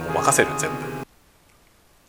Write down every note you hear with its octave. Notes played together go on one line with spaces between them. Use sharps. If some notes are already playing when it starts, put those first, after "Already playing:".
Already playing: D#3 F3
C3 G#4
D3
D#3 G#4
B2
C3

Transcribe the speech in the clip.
もう任せる全部。